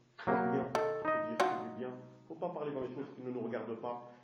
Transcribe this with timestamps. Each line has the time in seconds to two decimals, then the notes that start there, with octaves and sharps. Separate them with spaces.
0.27 F#3 A#3
0.75 D#3 A4
1.05 D#4 D#5
1.40 F#3 D4 F4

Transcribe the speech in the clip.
en bien, faut dire que du bien. Faut pas parler dans les choses qui ne nous regardent pas.